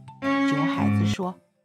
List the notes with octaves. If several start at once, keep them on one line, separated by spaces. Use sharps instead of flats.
C#4
G#2